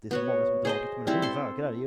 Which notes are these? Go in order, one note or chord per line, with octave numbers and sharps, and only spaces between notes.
B3 F#4 C#5
G#4 C5 D#5
G3 C4 E4
A4 C6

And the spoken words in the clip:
det är så många som har dragit, men hon vägrar ge